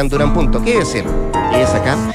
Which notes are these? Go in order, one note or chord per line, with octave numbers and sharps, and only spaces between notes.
A1 A2 A3 D6
A1 A2 A3
D2 C3 D#3 C6
D2 C3 D#3
F#1 F#2 D#3 A#5
A5
D#5
F#1 F#2 D#3
A2 A3